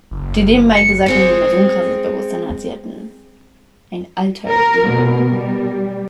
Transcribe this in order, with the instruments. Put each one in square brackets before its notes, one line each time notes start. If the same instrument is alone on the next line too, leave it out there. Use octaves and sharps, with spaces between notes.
[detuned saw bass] F#1
[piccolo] C#7
[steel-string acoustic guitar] G#3 C4 G#4
[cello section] A#4
B2
G3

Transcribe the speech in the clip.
die mal gesagt noch nicht mal so ein krasses Bewusstsein hat. Sie hatten ein alter Ego.